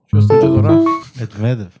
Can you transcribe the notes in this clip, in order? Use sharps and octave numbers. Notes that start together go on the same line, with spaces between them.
G#2
A4
E4
G#2
E4
C#6